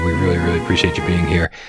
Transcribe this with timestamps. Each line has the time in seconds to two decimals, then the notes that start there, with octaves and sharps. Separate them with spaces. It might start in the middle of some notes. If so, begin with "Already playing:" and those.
Already playing: B4
0.10 C#3 G#3 B3 F4
0.39 A#2 F#3 B3 F4 G#4
0.69 D#3 G#3 D#4 A#4
0.98 D#3 A#3 F4 G#4